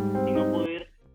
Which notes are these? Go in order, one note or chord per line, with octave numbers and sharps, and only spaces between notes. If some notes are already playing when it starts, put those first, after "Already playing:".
Already playing: G#2 G3
C4
D#4